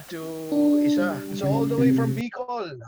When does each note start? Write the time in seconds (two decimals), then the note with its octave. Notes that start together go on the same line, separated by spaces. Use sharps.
0.52 D4
0.98 G3
1.43 C#3
1.78 C3